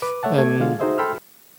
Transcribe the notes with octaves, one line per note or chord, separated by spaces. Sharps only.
B4 D6
A3 C#5 E5 F#5 A5
A3 G#6
D3 G#3 F4 F5
D#4 F#4 G#4 C5 D#5 E5
A4 G5 B5 C6 E6 F6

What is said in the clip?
ähm,